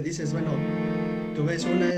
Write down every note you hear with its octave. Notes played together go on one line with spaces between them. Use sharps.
D#3 F3 A3
B3 D4 F4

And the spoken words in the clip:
dices, bueno, tú ves una